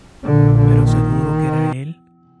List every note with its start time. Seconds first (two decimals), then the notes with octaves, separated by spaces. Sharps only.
0.24 A#1 A#2 D3
0.55 D3
0.87 D#3